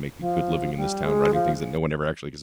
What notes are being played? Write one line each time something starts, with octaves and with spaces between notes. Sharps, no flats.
F3
G3
G#3
F3